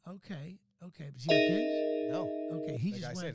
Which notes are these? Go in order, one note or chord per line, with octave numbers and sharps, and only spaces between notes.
D#4 G#4 A#4 D#5 E5